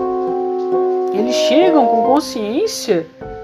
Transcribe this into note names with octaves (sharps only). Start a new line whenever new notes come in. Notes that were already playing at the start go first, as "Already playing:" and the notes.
Already playing: C4 F#4 C5
C4
F#4 C5
D#4
A#4
F5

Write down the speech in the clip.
Eles chegam com consciência